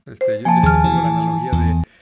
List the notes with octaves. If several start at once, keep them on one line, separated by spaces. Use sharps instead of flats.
C5
F3 A#3 G#5 A5
D#2 G#4 F6
E3
E2